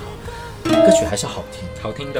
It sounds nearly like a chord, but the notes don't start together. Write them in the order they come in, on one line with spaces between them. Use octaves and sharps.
E4 D#4 E5